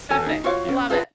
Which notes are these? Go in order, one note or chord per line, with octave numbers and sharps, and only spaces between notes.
F#4 A4 G#5 A5
D#4
F4 F#4 C#5 F5
C#4
F4 G#4 B4 A5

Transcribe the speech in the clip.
So, Perfect. yeah, Love it.